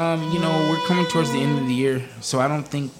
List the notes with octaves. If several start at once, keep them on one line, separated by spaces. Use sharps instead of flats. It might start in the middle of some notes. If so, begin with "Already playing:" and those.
F#3 B4
A#3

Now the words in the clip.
Um, you know, we're coming towards the end of the year, so I don't think